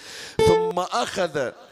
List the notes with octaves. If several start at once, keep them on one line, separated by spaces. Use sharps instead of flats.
A4